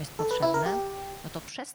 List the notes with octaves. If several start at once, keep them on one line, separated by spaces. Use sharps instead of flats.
A4
B4
E4
A#4
G4